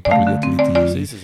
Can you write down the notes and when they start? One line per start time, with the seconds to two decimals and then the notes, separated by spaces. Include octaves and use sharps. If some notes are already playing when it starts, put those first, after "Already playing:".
0.05 D5
0.11 A3 F5
0.27 D3
0.43 C4
0.59 C4 D5
0.75 F4 D5